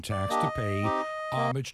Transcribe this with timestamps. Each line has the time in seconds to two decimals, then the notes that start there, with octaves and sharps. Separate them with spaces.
0.11 D5
0.29 A#3 D4 G4 D#5
0.83 C4 D#4 G4
1.36 A#3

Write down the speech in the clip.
tax to pay homage